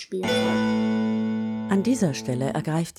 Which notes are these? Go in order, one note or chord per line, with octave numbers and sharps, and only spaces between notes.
A2 B4